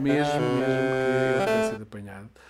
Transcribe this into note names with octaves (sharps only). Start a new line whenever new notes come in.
C3
D3
B2
C3
G3
A3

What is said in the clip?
mesmo, mesmo que ele tivesse sido apanhado.